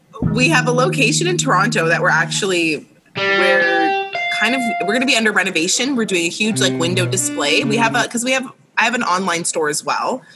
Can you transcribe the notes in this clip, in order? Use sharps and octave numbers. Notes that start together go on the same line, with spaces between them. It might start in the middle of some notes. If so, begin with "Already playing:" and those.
D#3 F3 A#3
G3
G4
F5
C3
B2
D4
C#3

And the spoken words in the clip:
we have a location in Toronto that we're actually we're kind of we're going to be under renovation. We're doing a huge like window display. We have a because we have I have an online store as well.